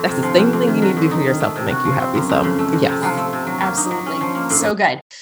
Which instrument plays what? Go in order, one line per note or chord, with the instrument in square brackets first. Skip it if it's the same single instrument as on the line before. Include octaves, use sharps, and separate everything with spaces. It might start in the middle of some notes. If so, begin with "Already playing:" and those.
Already playing: [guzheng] F2
C3
F3
F2
F2
D#3
F#3
F2
D#4
D#3
A3
C3
F#4
F3
C4
F#2
F2
C#3
A3
F2
C3
F3
A3
C3
F#3
A#3
D#4
F#3
C#4
F3
A#3
A2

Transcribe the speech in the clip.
That's the same thing you need to do for yourself to make you happy. So yes. Oh, absolutely. So good.